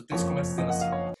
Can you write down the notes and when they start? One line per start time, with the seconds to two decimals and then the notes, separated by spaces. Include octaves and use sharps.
0.12 F#1 F2 F3 C#5
0.58 F#1 F2 F3 D#5
0.69 F#5
0.81 F5
0.92 C#5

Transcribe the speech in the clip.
O texto começa dizendo assim: